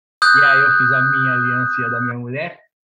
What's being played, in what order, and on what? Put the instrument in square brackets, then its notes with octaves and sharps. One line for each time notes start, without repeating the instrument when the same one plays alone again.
[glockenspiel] D#6 F#6 G6